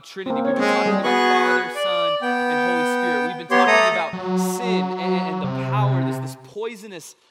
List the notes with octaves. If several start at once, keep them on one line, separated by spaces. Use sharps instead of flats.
A#3 C4
C4 C#5
G#3 C4
G3 G#4
B3 F#4 G#4 B4 C#6 F#6
D5
B3 G5
B3 G4 C#5 C6
A3 A4 A#5 D#6
F#3
C3